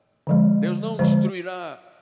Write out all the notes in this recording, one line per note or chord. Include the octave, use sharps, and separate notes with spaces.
D3 F3 G#3
D3 F3 G#3 C5